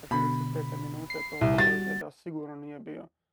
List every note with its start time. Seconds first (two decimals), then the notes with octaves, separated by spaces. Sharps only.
0.11 B2 D3 B5
1.10 C7
1.41 C2
1.58 G3 F#4 A6